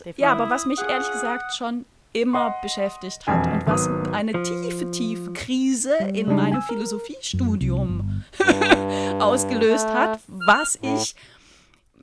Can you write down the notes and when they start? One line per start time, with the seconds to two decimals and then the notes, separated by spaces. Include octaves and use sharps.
0.22 E4 D#6
0.78 C#4 F4 G#4 F#5
2.33 D#5 F#5 C6
3.27 E1 F2 G#5
3.67 G#1 F#3 B3 D#6
4.34 F3
6.00 G3
6.27 C#3 G3 G#3 D4 D#4
6.52 G#5 E6
6.69 A#4
7.33 F#2
7.61 C2
7.89 G1
8.40 G2
9.68 A3
10.41 F6
10.81 A2